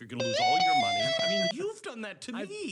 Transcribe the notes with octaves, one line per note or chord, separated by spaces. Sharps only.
C5
F#5
F#5
F5
E5
E5